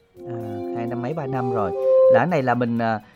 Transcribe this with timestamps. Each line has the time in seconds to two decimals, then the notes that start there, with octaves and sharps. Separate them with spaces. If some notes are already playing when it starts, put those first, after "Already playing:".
0.16 C3 F3 C4 F4
1.22 G4
1.75 C5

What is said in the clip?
À, hai năm mấy ba năm rồi. Là này là mình à,